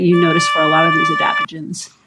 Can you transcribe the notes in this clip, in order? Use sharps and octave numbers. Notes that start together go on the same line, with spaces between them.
D5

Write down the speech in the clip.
you notice for a lot of these adaptogens.